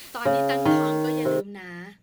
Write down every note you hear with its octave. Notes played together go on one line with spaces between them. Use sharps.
C#3
D#3
C3